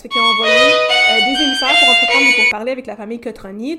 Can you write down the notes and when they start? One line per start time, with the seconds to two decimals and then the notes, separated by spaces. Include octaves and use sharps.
0.12 C#6
0.44 B4 D#5
0.89 F#5
1.35 G6
1.66 F5
2.10 B4 C#7